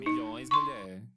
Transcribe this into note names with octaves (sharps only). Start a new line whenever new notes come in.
D#4
C6 C#6